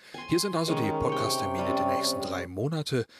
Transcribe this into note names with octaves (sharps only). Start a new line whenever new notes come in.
G#5 C6
D#3 G#3 C#4
C3 C#5 G5
G3 C#4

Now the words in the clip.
Hier sind also die Podcast-Termine der nächsten drei Monate.